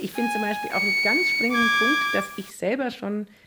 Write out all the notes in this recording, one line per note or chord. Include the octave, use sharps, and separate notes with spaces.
G#5
C#7
D6 G#6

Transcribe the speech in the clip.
Ich finde zum Beispiel auch einen ganz springenden Punkt, dass ich selber schon,